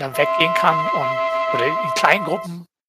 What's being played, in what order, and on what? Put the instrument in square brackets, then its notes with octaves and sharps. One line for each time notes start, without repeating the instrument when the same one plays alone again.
[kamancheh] E5 C6